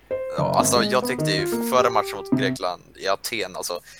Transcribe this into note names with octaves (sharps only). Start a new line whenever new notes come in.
C5
F#1
G#1
G#3
B3
D#3
F4
A#3
G4
C3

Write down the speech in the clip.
Ja, alltså jag tyckte ju förra matchen mot Grekland i Aten, alltså